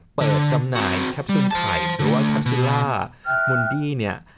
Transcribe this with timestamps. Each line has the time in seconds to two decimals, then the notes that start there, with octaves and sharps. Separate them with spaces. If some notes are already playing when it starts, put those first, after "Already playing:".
0.21 D3
0.75 C4 F#4
1.29 G3
1.51 C5 A5
1.99 D3 A3
2.46 B2
3.26 E5 G5 F6 F#6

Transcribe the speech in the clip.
เปิดจำหน่ายแคปซูลไข่ หรือว่าแคปซูล่ามุนดีเนี่ย